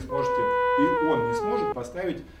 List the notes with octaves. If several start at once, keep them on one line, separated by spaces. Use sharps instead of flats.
B4
A#4
G#4